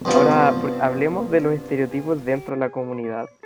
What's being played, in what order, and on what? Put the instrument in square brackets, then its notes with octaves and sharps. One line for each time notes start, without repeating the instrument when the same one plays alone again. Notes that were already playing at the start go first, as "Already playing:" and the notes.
[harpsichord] C2 G2 F3 B3